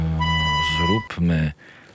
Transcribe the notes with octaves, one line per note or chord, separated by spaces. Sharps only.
B5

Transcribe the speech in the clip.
Zróbmy,